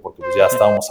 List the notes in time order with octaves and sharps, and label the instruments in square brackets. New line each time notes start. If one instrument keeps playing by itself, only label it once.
[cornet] C5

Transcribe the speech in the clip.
porque pues ya estábamos